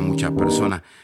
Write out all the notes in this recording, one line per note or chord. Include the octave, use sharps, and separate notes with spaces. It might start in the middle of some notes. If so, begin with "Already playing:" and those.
Already playing: D#3 G3 C#4
G2 G3 A#3 D#4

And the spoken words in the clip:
muchas personas